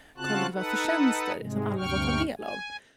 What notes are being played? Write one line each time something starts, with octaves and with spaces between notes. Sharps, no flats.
C#3 C4 F4 F#4 A5 F#6
D#4 A4 B4 F#5
G#2 C3 G#3
D2 G2 C3 G5 C#6 F6
G#5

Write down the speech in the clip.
kollektiva förtjänster som alla får ta del av.